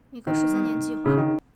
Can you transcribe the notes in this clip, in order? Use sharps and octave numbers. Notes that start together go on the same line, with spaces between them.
D#3
C#3
D#3